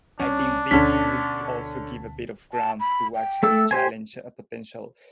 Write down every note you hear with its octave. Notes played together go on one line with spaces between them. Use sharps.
C2 C3 C#4 D4
D2 B2 D3 C#4 A5 B6
A5
B5
G5
A3 A4 E6
G4 C5 G#5